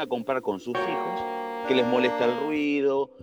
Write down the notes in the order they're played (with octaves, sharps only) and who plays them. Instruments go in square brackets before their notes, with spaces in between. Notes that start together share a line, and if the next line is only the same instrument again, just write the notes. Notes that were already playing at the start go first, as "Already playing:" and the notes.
[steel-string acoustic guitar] G3 G4 [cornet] A#3 [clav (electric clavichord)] F#4 C#5 G5
[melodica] D4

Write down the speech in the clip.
a comprar con sus hijos, que les molesta el ruido,